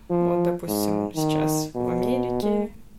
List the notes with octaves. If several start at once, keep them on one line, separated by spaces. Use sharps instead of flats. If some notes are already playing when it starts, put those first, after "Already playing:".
F3
G#2
D#3
B2
G#3